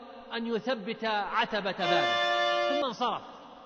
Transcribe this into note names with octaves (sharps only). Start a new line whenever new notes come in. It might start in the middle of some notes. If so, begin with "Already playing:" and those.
F4 D5